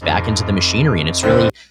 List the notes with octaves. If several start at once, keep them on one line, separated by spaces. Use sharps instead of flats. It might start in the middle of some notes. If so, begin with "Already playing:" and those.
Already playing: F1 F2 C3 D#4
F1 D#2 D3 C4